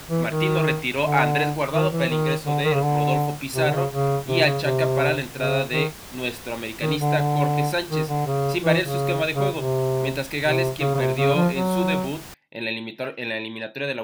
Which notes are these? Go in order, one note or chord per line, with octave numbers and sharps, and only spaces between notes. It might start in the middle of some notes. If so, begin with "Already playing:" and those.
E3
D#3
D3
D#3
E3
D#3
D3
D#3
C#3
D3
C3
D3
C#3
C#3
C3
C#3
C3
C#3
D#3
D#3
D3
D3
D#3
D3
C#3
E3
C#3
C#3
C3
C3
C#3
C#3
C3
C#3
F3
F#3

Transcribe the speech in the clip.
Martino retiró a Andrés Guardado para el ingreso de Rodolfo Pizarro y al Chaca para la entrada de nuestro americanista Jorge Sánchez sin variar su esquema de juego mientras que Gales, quien perdió en su debut en la, eliminatoria de la